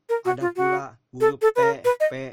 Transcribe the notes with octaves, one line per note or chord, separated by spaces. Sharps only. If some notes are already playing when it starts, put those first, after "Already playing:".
A#4
F#4
F4
F#4
A4
A4
B4
A#4
B4
D#5